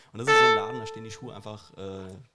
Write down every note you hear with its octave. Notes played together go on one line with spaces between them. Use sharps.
A4